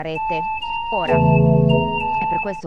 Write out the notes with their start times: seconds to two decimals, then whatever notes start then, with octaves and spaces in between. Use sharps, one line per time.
0.15 A5
0.62 A#5
1.07 E2 C#3 E3 A3 A5
1.70 A#5
2.00 A5